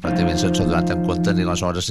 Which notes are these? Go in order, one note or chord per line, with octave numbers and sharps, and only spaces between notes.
F3 D#4 F4 C5 F5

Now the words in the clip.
pràcticament sense donar-te en compte ni les hores